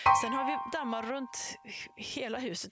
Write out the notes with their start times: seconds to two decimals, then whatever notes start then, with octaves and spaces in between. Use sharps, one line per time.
0.06 G5 A#5 C6 C#6 B6 D#7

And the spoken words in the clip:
Sen har vi dammar runt hela huset.